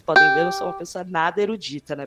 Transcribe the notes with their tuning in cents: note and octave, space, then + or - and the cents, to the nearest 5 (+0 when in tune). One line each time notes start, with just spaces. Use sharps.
G4 -5